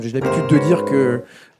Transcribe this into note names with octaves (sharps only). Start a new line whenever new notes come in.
G1 D#2 G#2 C3 A#4 C5
G#2 C#4 F#4 B4